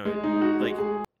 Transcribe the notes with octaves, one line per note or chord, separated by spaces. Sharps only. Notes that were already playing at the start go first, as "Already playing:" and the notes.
G#3
D#4
F#4
G#3
G#4